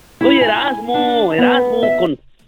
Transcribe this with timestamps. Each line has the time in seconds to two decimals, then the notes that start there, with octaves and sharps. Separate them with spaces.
0.21 E4
0.41 G#5
0.94 D4
1.38 B3
1.83 E5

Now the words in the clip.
soy Erasmo, Erasmo, con